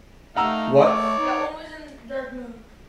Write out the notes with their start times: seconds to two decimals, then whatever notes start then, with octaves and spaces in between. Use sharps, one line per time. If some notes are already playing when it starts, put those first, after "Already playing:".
0.36 A3 D#4 F5 F#5 A#5 E6
0.86 C#5 D6
1.18 D#4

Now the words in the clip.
What? That one was in Dark Moon.